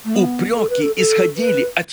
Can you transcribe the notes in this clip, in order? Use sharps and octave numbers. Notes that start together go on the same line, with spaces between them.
A3
B3
A4
B4
A4
A4
B4